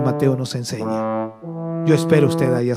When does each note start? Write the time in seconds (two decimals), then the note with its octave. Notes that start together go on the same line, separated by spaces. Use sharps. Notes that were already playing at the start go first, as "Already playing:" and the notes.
Already playing: D3
0.79 A2
1.44 E3